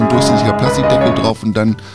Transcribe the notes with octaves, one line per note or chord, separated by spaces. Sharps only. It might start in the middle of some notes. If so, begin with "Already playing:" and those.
Already playing: F#2 G#4
C#3 G#3
G#2
G#3
C#2 B4
C#3 G#3 D#5
F#2 C#5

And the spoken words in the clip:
ein durchsichtiger Plastikdeckel drauf und dann